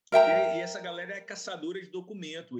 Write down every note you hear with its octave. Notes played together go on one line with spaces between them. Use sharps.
A#4 E5 G5 A#5